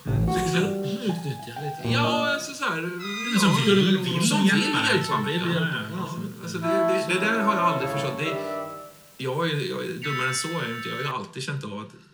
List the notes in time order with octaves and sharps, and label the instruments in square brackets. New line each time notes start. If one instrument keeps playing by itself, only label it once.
[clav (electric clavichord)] A1
F#4
G3
G#5
G5
A#2
D#5
[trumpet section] F5 B5 D#6
[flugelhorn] A4
[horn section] A3 E4
B2 E3 F3 C#4 A4
A2 C#3 A4 C#5
G2 D#3 G3 D5 E5
[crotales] E6 G6 A6 B6 C#7 F7